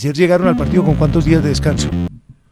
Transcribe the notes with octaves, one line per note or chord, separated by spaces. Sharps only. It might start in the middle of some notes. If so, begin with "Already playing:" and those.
B3
D2
G3
A#1
F1
B1
G2
C#2
F2
D2
F2